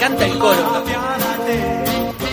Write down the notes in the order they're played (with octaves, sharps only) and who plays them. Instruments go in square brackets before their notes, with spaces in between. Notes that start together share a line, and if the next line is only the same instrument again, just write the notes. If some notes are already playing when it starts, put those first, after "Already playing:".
Already playing: [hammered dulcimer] C#4 C5
A#3
C5
C5
C5
C5
C#4
A#3
A#3
C5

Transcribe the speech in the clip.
Canta el coro. Apiádate.